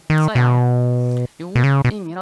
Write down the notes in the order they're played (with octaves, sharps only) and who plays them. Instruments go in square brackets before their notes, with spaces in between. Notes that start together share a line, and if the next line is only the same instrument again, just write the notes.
[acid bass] D#3
B2
B2
C#3
B2